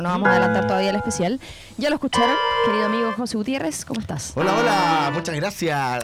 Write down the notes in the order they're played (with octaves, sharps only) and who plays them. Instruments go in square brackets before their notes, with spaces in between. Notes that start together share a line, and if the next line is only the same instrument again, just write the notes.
[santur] B4 F5 G#5
[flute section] A#4 [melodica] C5 D5 C6 [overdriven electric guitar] B5
[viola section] E3 [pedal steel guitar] D4 C#5 G5 [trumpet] A#4 [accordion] B4 D5 A5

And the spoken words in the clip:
no vamos a adelantar todavía el especial. ¿Ya lo escucharon? Querido amigo José Gutiérrez, ¿cómo estás? Hola, hola, muchas gracias.